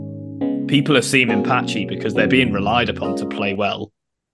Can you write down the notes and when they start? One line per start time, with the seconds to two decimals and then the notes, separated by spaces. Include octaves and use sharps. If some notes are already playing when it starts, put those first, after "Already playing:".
Already playing: G#2 D#3 G#3 C#4
0.41 C#3 G#3 B3
1.28 B2 F#3 A#3 C#4 G#4
2.15 F2 C#3 F#3 B3
3.03 G#3 C#4 F4 A#4 D#5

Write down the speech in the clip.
people are seeming patchy because they're being relied upon to play well